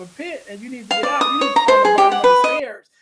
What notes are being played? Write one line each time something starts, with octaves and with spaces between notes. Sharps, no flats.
F5
D5
D#6
C#5
A#5
C5
G#4
G4
F#5
B4
D#5